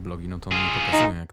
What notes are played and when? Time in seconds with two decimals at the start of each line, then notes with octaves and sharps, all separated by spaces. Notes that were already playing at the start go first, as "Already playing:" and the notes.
0.52 F4 G#4
0.93 D#4